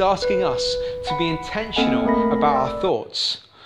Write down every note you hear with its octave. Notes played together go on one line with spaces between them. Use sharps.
B4
F#5 B5
A#3 C4 A4 D#5 F#5 G#5
A3 A#4 B5 A#6
D5 E6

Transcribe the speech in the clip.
asking us to be intentional about our thoughts.